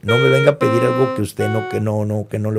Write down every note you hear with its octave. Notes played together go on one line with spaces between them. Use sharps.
A#4
C4
F#4